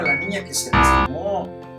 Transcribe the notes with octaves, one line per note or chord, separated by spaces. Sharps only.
C#7
C2